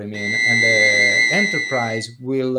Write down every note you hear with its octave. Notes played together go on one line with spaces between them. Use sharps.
B6 C7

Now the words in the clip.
I mean, and the enterprise will.